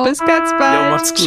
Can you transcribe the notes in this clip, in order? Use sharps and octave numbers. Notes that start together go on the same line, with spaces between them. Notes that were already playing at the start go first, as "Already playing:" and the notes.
E4